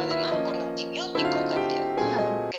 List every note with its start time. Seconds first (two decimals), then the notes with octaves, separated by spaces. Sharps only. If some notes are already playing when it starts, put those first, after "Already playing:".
Already playing: D#3 F#3 A#3 E4 F4 B4 E5 F5
0.11 E4 E5
0.32 F3 A#3 C#4 D#5
1.15 D3 F#3 A3 C4 D#4 E4 E5
1.25 F4 F5
1.35 D#5
1.56 G4 G5
1.97 A#2 F#3 A3 C4 G#4 G#5
2.18 D#5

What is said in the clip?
además con antibióticos también, que